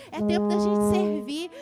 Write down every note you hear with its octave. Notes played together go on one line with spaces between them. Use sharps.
G#3